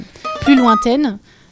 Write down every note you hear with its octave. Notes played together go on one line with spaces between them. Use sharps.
D#5
D5
F5
E5
D#6